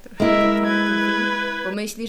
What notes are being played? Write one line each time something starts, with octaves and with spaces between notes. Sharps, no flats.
G#3 E4 A#4 E5
B4 G#6